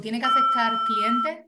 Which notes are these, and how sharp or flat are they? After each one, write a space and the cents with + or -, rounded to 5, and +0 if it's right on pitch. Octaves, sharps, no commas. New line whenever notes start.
E6 +25